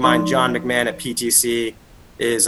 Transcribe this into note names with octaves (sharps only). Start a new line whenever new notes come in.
F3 D#4 C6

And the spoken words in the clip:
mine, John McMahon at PTC, is